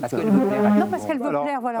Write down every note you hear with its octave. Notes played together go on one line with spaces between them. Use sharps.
A3
G3
C4
G3
G#3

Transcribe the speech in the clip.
Parce qu'elle veut plaire à tout Non, parce qu'elle veut alors, plaire, voilà.